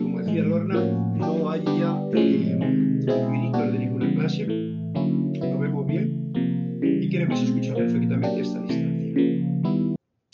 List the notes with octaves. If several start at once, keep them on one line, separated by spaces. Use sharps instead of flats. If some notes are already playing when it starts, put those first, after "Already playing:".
Already playing: F#3 A#3 D4 F#4 A4
A2 E3 G#3
A2 F3 A#3 C#4 F#4
F#3 A#3 D4 G4
D3 G3 B3 D4 G4
A2 F3 G#3 C#4
C3 D#3 G#3
B2 G#3 C4 E4 G#4
A#2 G3 B3 D4 F#4
C#3 E3 G3 B3
A2 E3 A3
D3 F#3 A#3 C#4 E4
C#3 F#3 B3 E4
C#3 E3 A3
C3 F3 A#3
C#3 E3 G3
B2 G#3 C4
A#2 F3 A#3
F#3 A#3 D4 G4
C3 E3 A3
C#3 F3 A#3
D#3 G3 B3 E4